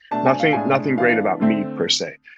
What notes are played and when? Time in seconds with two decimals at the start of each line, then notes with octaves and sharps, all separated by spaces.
0.11 B2 A3 D4 A5
0.26 G#5
0.40 F5
0.53 A2 G#3 D4 G#5
0.97 E3 B3 D4 F5
1.40 D3 A3 C4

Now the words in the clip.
Nothing, nothing great about me per se.